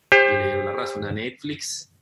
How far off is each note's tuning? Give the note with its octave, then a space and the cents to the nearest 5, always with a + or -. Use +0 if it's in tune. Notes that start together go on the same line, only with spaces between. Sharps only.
G4 +35 C5 +20